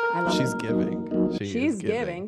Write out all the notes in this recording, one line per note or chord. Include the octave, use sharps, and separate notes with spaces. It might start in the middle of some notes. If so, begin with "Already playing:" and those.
Already playing: A#4
F#3 A#3 D#4
F#3 A#3 D#4
F#3 A#3 D#4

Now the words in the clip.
I love she's it. She's giving. She She's is giving.